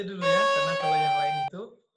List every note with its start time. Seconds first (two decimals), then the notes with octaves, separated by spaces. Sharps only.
0.22 C#5
0.81 G5